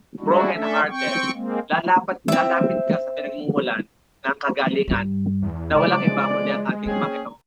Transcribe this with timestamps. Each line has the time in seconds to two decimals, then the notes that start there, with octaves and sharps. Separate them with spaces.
0.20 G3 G#3 D4 E4 F#4
0.53 A3 C#4 D4 A4 E5
0.90 C4 G5 C#6
1.34 G#3 A#3 C4
2.28 C4 E5
4.88 G2 G3
5.42 E2
5.75 C#3 E3 F3 G#3 D5
6.86 A#3 C4 C#4 G#4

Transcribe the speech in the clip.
broken-hearted, lalapit, lalapit ka sa pinagmumulan ng kagalingan na walang iba kundi ang ating Panginoong